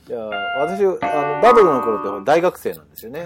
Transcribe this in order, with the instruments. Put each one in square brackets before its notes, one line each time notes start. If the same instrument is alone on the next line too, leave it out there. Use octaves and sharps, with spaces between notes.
[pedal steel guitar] F5
[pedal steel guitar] D4 F#4 G4 [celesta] F5
[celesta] B5 C#6 D#6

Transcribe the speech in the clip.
いや、私、あの、バブルの頃って大学生なんですよね。